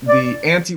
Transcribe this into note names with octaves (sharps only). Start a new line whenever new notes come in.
D5